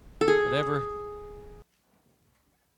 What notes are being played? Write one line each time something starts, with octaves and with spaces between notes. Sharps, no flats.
A4
G#4